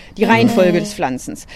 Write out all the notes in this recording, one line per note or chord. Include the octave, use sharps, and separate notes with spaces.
A#3
A#2
G#2
A#3
G#3